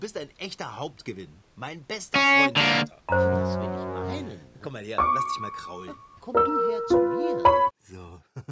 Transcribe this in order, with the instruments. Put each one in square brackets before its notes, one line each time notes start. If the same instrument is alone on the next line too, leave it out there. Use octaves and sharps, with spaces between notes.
[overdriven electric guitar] C#4
D3 A#3
[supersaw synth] F#2 [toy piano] C5 A#5
[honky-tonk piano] C#6 D6
A#4 E6
F4 B4
C#5 B5